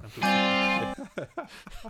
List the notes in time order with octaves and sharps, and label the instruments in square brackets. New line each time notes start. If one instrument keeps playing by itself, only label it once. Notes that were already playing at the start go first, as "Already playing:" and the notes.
[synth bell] G3 G#5 D#7 [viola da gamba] C4 D5 [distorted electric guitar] F4